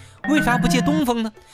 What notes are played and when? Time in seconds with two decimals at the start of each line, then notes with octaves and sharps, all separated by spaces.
0.24 G3 D#4
0.37 D#3
0.51 F3
0.64 F4